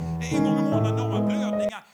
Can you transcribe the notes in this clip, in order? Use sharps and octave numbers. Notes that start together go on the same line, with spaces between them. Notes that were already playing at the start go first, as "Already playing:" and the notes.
Already playing: E2
D#3 G#3 C#4
A2 E5
G#3 B3
D#5